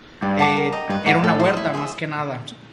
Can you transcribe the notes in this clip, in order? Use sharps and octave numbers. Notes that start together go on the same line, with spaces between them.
G2 D5
F#5 A5 D6
A#4
D#5 G5 A#5
G2 B4
G#2 D5 F#5 A#5
A2 A4
C5 D#5
E4
G#4 C5 E5